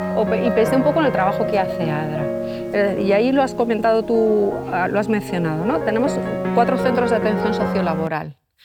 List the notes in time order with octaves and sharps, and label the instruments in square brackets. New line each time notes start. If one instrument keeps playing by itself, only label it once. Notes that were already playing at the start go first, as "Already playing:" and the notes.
Already playing: [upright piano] F#2 D#5
F#3 C#5
D#5
C#5
D#3 C5
F#3 C5
D#5
C#5
A#2 D#5
C#5
D#5
A#2
D#5
A#2 C#5
A#2
C#5
F3 C5
G#3
G#3
D#4
G#3 F4
F#4
G#4
C3 A#4
C3
G#4
G#3 A#4
G#4
A#4
C3 C5
C#5
F#3 D#5
C#5
F#3 C#5
C#5
A#4
G#2 C5
A#4
F#3 F#4
G#4
A#4
F#2 C5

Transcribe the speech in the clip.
y pensé un poco en el trabajo que hace ADRA. Eh, y ahí lo has comentado tú, ah, lo has mencionado. ¿no? Tenemos cuatro centros de atención sociolaboral